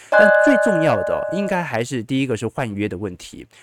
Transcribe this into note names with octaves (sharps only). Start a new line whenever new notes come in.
D5 D#5 G#5 C6 F#6 G#6